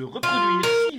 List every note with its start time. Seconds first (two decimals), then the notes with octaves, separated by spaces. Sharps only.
0.23 F4
0.63 A#4